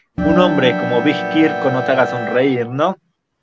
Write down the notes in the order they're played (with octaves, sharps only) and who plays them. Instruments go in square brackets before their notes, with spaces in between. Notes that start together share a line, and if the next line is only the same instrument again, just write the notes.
[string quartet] A#2 B3 [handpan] F3 F#3 D4 [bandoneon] D5 E5 G5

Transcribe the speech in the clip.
un hombre como Big Kirk no te haga sonreír, ¿no?